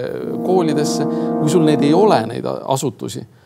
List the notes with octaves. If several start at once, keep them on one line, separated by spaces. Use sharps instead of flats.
E3 F3 A#3 C4 D#4 E4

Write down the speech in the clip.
koolidesse. kui sul neid ei ole, neid asutusi